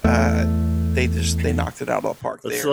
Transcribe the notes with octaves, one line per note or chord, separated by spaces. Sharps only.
E2 A3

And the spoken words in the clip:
uh, they just they knocked it out of the park Let's there.